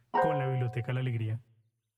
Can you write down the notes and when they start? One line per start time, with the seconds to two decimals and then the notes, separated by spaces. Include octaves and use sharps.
0.14 C5 F#5 A#5 B5